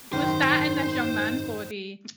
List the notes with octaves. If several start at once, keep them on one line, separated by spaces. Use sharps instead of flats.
G#1 F#2 D#3 C5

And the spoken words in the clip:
Lestat in this young man's body.